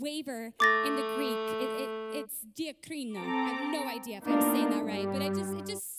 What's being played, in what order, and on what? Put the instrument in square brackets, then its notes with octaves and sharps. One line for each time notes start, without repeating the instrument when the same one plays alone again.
[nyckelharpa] A3 [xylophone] D6 A6 A#6
[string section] C4 A4 A#5 D6
A#3 B3 D4 D#4 F4 A#4
G2 G3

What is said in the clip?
waver in the Greek, it, it, it's diakrino. I have no idea if I'm saying that right, but I just it just